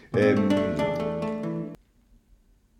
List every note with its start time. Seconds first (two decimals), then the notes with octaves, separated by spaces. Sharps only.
0.14 A#2
0.22 C4
0.36 A3
0.50 D4
0.57 A3
0.79 E2 D4
1.00 A3
1.22 A3
1.43 E3